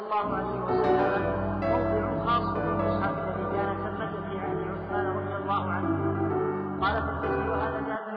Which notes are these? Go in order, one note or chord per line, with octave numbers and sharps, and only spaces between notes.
B1
B2
B1 B2 F#4 A4
D4 F#4
B4 D5
A1 G2 E3
A1 G2 E3 C#5 E5
A1 G2 E3
A1 G2 E3 B4 D5
C#5 E5
A1 G2 E3
C#5 E5
B4 D5
A1 G2 E3 G4 B4
A1 G2 E3
A1 G2 E3 F#4 A4
G1 G2 D3 D4 F#4
G1 G2 D3
G1 G2 D3 C#4 E4
E4 G4
E4 G4
G1 G2 D3 F#4 A4
E1 D2 C#3
E1 D2 C#3 G4 B4
C#3